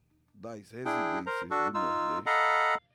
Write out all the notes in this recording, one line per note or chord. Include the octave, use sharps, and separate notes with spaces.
D4 E4 G#4 G5
A#4 C5 A#5
D4 F#4 A4
D#4 F4 E6
A4 D#5 F5 F#5 A#5 B5